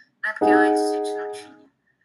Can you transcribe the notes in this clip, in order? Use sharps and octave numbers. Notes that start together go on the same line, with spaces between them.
D#4 G#4 F#5